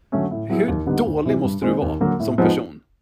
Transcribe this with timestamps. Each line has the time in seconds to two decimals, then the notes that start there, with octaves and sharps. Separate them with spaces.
0.12 D3 F#3 A3 C#4
0.31 A2
0.50 F#3 B3 E4 G#4
0.68 D#2
0.86 D3 G3 B3 D#4
1.06 D2
1.25 C3 E3 G3
1.44 G2
1.62 D#3 G#3 C4
1.82 D#2
2.01 D3 F#3 A#3
2.20 A2
2.38 F3 G#3 B3 D#4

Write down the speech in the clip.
hur dålig måste du vara som person